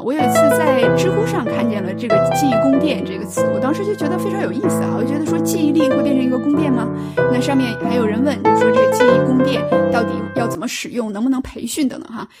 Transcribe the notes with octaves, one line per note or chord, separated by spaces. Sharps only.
A2 E3 F#5
E5
B4
C5
E2 C3 E3 B4
E3 D5
A2
E2 C3 E3 E5
G5
E5
F#2 E3 D5
A2 E3 C5
A2 E3
A2 E3
A2 E3
C5
A2 E3 D5
F#2 D3
E2 C3 E3 B4
G2 E3
A2 E3 A4
B4
C5
A4
B4
F#2 D3 C5
C5
D5
G2 E3 C5
C3 E3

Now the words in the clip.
我有一次在知乎上看见了这个“记忆宫殿”这个词，我当时就觉得非常有意思啊！我就觉得说记忆力会变成一个宫殿吗？那上面还有人问，就说这个记忆宫殿到底要怎么使用，能不能培训等等哈？